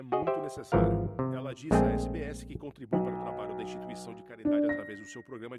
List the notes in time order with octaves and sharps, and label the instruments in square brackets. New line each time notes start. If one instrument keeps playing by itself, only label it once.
[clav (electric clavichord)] F#4 G#4 D#5
G4 C5 E5
G#1 E3 F3 A#4 F5
C3
A#1 G#3 A3 C4 G#4 G5
[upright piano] B1
D4
A#6